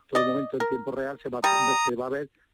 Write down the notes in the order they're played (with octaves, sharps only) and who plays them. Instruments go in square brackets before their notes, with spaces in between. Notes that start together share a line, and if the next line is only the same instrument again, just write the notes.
[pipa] D5 D#5
A#4
[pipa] G3 [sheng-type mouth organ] A#5 D#6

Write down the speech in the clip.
En todo momento en tiempo real se va, se va a ver